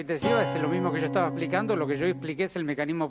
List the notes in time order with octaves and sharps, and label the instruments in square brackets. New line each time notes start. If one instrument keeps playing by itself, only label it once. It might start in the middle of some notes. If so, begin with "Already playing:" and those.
[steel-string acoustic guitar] C3 C#4 B4 F5